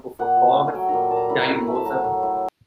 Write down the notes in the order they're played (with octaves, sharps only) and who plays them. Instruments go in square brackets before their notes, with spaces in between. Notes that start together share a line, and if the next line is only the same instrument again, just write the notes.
[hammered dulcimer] A#2 F#5
A#2
A3
G#5
F#3 G5
A#2 A#5
A#2 A5
A#5
A2 B5
A#5
A2
B5
A3
A5
F#3 A#5
A2
A2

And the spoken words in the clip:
para o fotógrafo, e aí o Moza,